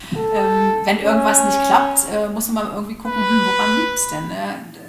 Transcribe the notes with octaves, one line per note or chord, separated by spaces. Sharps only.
A4
C#4
B4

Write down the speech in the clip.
ähm, wenn irgendwas nicht klappt, äh, muss man irgendwie gucken, hm, woran liegt es denn? Ne?